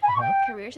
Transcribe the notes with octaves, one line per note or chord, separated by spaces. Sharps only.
G#5
B5
C#6
G5